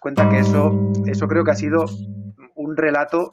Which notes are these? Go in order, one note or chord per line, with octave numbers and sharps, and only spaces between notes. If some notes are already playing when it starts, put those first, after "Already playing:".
G#2 G3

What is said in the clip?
cuenta que eso, eso creo que ha sido un relato,